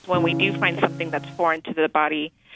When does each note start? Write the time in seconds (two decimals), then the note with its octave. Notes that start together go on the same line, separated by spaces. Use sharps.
0.14 C#3 E3 C#4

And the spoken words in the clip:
When we do find something that's foreign to the body,